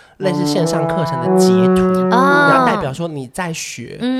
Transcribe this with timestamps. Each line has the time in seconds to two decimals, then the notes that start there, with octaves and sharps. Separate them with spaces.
0.21 D3
0.55 E3
1.24 F#3
2.29 E3